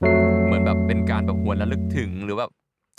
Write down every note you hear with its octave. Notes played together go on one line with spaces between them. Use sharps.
F2 F#3 A3 C7